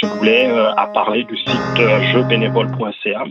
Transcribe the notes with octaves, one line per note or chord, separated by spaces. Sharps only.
G#3
C2 F3 G#3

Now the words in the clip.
Boulet a parlé du site jeubénévole.ca.